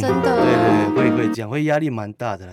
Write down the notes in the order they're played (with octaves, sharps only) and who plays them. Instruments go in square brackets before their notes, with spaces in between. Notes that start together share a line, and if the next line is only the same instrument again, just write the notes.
[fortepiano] F2 G4
A#4
F3 D#4 G4
F4
D#3 G4
G3 A#3 D#4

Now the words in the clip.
真的啊对对对，会会这样，会压力蛮大的啦。